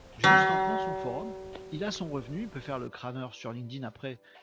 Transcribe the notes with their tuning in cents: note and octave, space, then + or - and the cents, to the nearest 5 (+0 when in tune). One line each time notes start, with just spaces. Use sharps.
F#3 +45